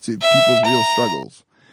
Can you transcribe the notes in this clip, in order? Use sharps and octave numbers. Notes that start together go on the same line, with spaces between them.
E5
A#5